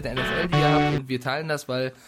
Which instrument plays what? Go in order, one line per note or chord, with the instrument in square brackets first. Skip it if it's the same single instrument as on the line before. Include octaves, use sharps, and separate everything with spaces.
[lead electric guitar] F#3 A3
[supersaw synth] D3 [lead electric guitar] F#4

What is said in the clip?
der NFL, die ihr habt und wir teilen das, weil